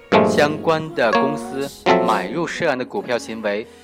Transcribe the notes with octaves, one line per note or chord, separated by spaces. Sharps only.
G2 A#2 F3 G#3 A3
A#3 C#5
F3 F#3 C4 A4 E5